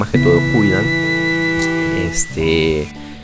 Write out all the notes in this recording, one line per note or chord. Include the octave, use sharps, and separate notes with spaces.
C#3 E3 B3 B6